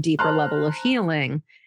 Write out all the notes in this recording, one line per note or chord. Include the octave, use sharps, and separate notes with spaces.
C5 A5 A#5 C6 F6 F#6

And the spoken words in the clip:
deeper level of healing.